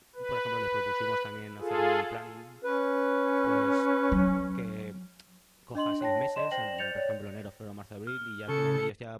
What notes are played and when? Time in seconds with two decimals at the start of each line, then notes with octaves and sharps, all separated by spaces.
0.15 B4
1.60 F4 G#4 A4
2.64 C#4 B4
4.12 F#3
5.75 D4 D#5 C6 F#7
6.01 C#5 G5 A5 A#6
6.36 D5 D#5 C6 E7
6.51 C5 D5 G5 A#6 F#7
6.78 C5 D5 G6 A6 C#7 F7
6.96 C#5
8.07 F6
8.49 C#3 A4 C#7